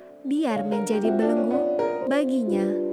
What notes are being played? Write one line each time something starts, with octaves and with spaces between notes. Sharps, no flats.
C#5
A#4
G4
F#4
D4
C#4
B3
A#4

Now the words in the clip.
biar menjadi belenggu baginya